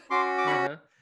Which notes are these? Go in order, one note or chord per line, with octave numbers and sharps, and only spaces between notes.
C#4 F#4 C6 D6
D6
B5 C#6